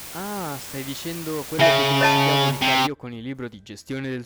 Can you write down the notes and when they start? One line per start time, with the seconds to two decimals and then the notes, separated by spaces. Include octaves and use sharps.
1.59 C#3 C#4 E5
2.01 C#5 D#5 A5
2.62 C3